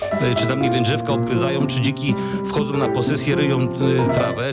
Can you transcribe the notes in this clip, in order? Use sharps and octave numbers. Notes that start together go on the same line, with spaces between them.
D5
G3 E5
A2 E5
A2 F4
A#2
A#2
F3
C3
C3
G3
G3
G3
A4
A2 G4
C3
F3
C3
F3 A4
A#4
C3 E5
D5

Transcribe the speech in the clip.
e, czy tam nie wiem, drzewka obgryzają, czy dziki wchodzą na posesję, ryją e, trawę,